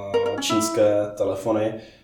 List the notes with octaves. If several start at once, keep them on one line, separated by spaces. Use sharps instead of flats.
A#4
A#4
C#4
E4